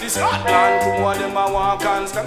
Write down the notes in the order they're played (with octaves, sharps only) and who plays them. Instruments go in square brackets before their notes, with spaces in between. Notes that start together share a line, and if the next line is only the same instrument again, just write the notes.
[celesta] B4 F5 A#5 G#6 B6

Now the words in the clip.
The Scotland crew a them a walk and skank.